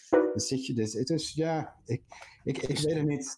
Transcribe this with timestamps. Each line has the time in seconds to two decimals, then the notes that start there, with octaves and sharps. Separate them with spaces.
0.13 D#4 E4 F#4 A#4 B4 D5